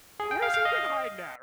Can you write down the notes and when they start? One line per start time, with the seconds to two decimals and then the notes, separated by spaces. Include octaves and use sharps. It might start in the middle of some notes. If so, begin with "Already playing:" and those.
0.20 G#4
0.31 G5
0.42 F5
0.54 F5
0.65 D#5